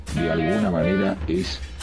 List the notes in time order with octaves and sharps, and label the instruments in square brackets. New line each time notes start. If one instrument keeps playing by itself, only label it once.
[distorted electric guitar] G#3 [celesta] D#5 F5
[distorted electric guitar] G#3 [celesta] F5
[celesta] D5 E5
C5 D5
[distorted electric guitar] D4